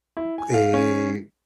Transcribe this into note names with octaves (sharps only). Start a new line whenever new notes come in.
E4
G#5
F5
C#4